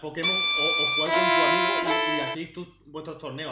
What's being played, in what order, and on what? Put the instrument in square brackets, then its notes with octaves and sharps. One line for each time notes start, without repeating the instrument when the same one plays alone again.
[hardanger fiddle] D6
E4 F4
E4 A4